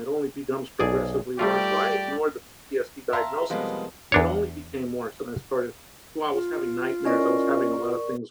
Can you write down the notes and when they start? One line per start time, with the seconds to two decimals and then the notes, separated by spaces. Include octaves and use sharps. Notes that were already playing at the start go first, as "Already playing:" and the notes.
0.80 B1 G#4 D5
1.39 G3 A3 F4 G4 D5
3.13 E5 F5 A5 A#5 C6
3.50 C3 F3 G3 G#3 A#3 B3
4.12 E2 D4 C#5
6.33 F4
7.05 C#4 E4 A#4 D5 D#5 C#6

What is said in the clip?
it only becomes progressively worse. Well, I ignored the PTSD diagnosis, and it only became worse. And I started, well, I was having nightmares. I was having a lot of things